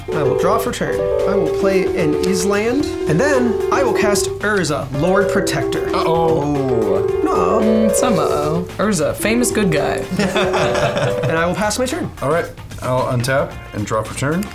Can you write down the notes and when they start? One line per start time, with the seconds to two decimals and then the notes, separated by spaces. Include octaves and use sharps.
0.08 F#4 A4
0.19 A4
0.24 G4 B4
0.87 G4 B4
0.99 B4 D5
1.11 A4 C#5
1.23 G4
1.35 G4
1.51 G4
1.60 E4
1.67 F#4
1.83 F#4
1.98 F#4 A4
2.14 F#4 A4
2.73 F#4
2.77 E4
3.01 F#4
3.24 G4
3.36 F#4 A4
3.48 G4
3.60 F#4
3.72 E4
3.88 F#4
3.95 G4
4.95 D5
5.04 C#5
5.14 G4 B4
5.38 E4
5.61 G4
5.74 F#4
5.88 E4
6.01 F#4
6.56 G4
6.72 F#4 A4
6.88 G4
7.04 F#4
7.15 A4
7.19 G4
7.35 F#4 A4
7.51 C#5 E5
7.66 B4 D5
7.82 A4 C#5
7.98 G4 B4
8.21 F#4 A4
9.19 E4
9.29 F#4
9.40 G4
9.64 G4
10.35 F#4
10.58 B4 D5
11.06 B4 D5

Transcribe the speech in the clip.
I will draw for turn. I will play an Island. And then I will cast Urza, Lord Protector. Uh oh. Ooh. No. Some uh-oh. Urza, famous good guy. And I will pass my turn. All right. I'll untap and draw for turn.